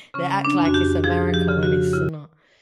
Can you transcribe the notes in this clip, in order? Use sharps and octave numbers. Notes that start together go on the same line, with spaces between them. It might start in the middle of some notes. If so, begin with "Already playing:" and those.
C#3 C#4
D4
F2
F#4
G4
F3 G#4
G4
C#3
F#4
C#3 E4